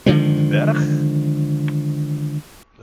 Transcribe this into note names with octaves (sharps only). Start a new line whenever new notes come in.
D3 D#3 F3 G#3